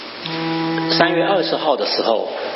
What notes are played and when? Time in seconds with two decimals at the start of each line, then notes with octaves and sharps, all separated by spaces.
0.24 E3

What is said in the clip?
三月二十号的时候。